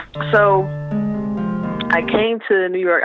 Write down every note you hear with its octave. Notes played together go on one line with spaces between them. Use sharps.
D3
A5
G#3
C3
F3
D#2
C3